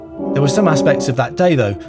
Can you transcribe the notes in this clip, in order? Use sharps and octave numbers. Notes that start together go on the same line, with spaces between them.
D#3 F#3 G3 B3 C#4